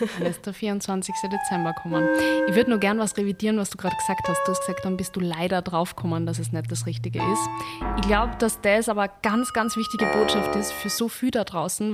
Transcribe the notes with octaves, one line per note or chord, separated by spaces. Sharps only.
A5
G5 G#5
D#4 C5
A5
C#5
A#2
E4 A5 C#6
G1 F2 G#2
D#6
D2 A#6 D7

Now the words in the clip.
Dann ist der 24. Dezember gekommen. Ich würde nur gern was revidieren, was du gerade gesagt hast. Du hast gesagt, dann bist du leider draufgekommen, dass es nicht das Richtige ist. Ich glaube, dass das aber ganz, ganz wichtige Botschaft ist für so viel da draußen,